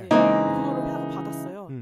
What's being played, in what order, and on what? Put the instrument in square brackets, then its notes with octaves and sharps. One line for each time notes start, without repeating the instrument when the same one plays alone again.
[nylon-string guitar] C#3 E3 G#3 [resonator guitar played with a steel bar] A#3 C4 [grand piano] D#4